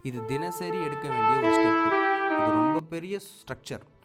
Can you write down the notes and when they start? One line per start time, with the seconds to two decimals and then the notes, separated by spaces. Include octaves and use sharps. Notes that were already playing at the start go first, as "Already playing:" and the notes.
0.17 A4
0.69 A4
1.09 A4
1.43 E4
1.91 G4
2.30 D#4